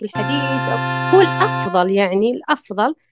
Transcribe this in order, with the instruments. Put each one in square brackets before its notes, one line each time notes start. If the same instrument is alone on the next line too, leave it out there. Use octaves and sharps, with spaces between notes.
[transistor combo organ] C3 A5 [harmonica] F4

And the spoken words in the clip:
الحديد أو هو الأفضل يعني الأفضل